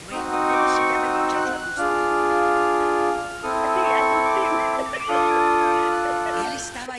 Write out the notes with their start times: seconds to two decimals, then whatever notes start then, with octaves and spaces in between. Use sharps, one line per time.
0.11 C4 D#4 F#4 D#6
0.33 D#6
0.49 C#6
0.53 D6
0.74 C#6
0.95 D#6
1.14 E6
1.35 F#6
1.57 F#6
1.77 D4 F4 G#4 F6
3.43 C4 E4 A4 D#6
3.85 C#6
4.25 D6
5.00 D6
5.08 D4 F4 A4 D#6
5.85 F6
5.91 F#6
6.33 G6